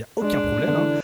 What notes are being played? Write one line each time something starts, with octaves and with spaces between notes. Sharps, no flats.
G#3 D4
D3
E3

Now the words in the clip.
y a aucun problème, hein,